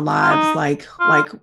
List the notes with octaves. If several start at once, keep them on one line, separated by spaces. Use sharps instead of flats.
F4
D#4
F4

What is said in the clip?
lives like like